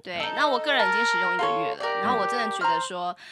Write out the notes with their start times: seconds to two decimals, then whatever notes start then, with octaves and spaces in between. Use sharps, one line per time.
0.20 D#4 A4
0.79 A#4 A5
1.39 F4 A4 C#5
1.80 G4 A#4 D5
2.61 C5 A#5 F6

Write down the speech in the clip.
对，那我个人已经使用一个月了，然后我真的觉得说